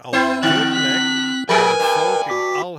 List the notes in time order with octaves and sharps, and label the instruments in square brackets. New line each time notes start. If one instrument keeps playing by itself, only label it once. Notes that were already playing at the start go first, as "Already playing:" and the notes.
[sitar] B3 E4 C5 [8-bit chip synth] C4
[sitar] D3 [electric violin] F#6
[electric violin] F#6 B6
[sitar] F3 G#4 [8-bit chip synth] A#4 B4 [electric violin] G#5
[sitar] G2
[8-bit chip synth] F#4 D6 B6